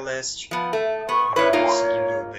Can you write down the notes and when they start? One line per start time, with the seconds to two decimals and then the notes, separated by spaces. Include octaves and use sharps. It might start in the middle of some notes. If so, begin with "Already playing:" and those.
0.51 F3 B3
0.73 A3
1.09 B3 C#6
1.36 C#4 E4 B4 C#5
1.53 A#3 D#4 F4